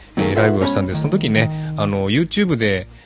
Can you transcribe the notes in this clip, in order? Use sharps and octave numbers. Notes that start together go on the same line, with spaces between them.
A#2 D#3 F#3 A3 A#3 G#4
F4 A4 B4 E5 F#5
G#2 B2 C#4 C#5 A#5 B5
A2 D#3
D#3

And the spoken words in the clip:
えー、ライブをしたんです。その時ね、あの、YouTube で